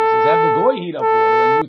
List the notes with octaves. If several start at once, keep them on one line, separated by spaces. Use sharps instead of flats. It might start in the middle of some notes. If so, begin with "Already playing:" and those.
Already playing: A4
A4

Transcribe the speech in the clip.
He says, have the goy heat up water and you